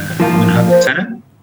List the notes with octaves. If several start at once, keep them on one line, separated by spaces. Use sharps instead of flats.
F3 A#3 F4
C5